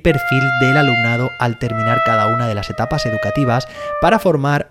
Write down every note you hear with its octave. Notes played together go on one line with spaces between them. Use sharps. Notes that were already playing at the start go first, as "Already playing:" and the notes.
F5
E5
D#5
D5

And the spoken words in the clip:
perfil del alumnado al terminar cada una de las etapas educativas para formar